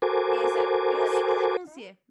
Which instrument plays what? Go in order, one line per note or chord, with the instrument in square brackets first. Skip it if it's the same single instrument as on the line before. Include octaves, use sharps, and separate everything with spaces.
[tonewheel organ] F#4 A4 A#4 C5 G#5 D6